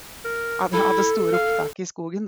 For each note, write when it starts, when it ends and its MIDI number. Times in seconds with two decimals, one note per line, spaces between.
0.25 0.65 70
0.73 1.10 64
0.73 1.66 69
1.33 1.61 77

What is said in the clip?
av det store opptaket i skogen.